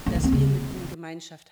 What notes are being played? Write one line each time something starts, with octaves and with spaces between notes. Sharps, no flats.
A3
D#3
C4
C#3